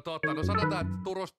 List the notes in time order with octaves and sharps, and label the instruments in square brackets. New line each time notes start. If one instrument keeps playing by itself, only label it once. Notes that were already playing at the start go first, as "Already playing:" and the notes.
[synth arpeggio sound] D#3 C#5
F#2
A4
D#3 B4
F#2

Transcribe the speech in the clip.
totta. No sanotaan, että Turus,